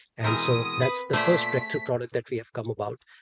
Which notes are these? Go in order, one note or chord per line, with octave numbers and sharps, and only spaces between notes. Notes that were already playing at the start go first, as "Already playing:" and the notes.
B2 E3 G#3 C4 A#4 D#6
B4
A#2 A3 G#4 C5 D5 B6